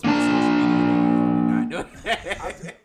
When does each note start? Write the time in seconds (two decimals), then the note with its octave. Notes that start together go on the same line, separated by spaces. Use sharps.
0.04 A#3 D4 A5